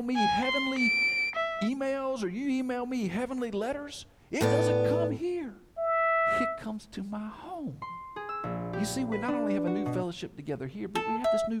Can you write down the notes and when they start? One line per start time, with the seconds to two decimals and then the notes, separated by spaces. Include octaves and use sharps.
0.16 G#5
0.45 C6
0.79 D7
1.36 E5
4.41 E2 A2 B3 D5
5.78 E5
7.82 C6
8.16 G#4
8.29 E6
8.44 A#1
8.73 G4
9.12 B4
9.28 D4
9.67 F#4
9.86 B2
10.95 A4
11.24 E5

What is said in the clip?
me heavenly emails or you email me heavenly letters, it doesn't come here, it comes to my home. You see, we not only have a new fellowship together here, but we have this new